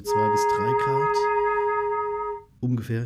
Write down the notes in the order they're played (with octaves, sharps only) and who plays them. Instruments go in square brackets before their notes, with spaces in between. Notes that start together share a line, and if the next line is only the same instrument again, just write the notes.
[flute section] G#4 A#5